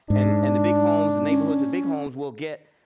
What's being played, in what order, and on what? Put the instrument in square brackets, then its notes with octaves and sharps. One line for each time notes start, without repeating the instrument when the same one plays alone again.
[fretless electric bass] G#2 [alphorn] D4
[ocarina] C#4